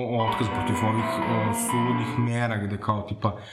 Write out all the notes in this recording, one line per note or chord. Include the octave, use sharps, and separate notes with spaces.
B5
G3 A#5
B3
G2 B5
E3 B5
F3 A#5
A#3
F2 B5
D3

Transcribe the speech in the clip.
otkaza protiv ovih a, suludih mera gde kao tipa